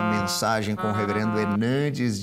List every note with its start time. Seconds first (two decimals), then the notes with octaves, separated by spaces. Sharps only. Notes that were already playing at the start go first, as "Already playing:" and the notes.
Already playing: F3
0.78 F#3
0.93 F#3
1.07 F#3
1.23 F3